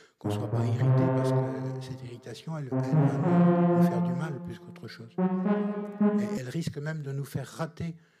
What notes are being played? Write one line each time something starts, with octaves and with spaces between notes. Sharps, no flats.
G#2
A#2
C3
C3
D#3
C#3
F#3
F3
F#3
G#3
G#3